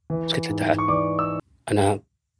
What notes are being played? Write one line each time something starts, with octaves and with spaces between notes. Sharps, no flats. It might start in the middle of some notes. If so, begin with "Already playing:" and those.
E3
G#2
C#6
E3 D5 D6
E6